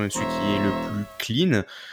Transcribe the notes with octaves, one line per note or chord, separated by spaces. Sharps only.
E1 C5 C#5 E5 A#5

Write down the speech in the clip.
même celui qui est le plus clean